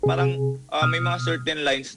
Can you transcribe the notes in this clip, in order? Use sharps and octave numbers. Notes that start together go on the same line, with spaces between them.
C3 G#4
B2 D#6 F6